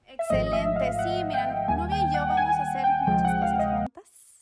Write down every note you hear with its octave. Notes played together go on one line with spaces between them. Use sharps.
E5
G#1 G#2 F3 A3 D#5
D#5
E5
F5
F#5
G5
D#2 D#3 G3 A#3 G#5
G5
F#5
G#5
G5
D2 C3 F3 G#3 G5
F#5
F5
D#5